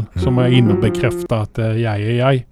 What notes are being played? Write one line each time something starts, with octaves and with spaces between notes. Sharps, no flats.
F#3
F3
G3
F3
F#3
F3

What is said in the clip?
så må jeg inn og bekrefte at eh, jeg er jeg.